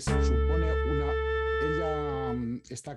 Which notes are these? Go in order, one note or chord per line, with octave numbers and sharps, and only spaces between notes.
C#2 A4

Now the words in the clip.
supone una... Ella mm, está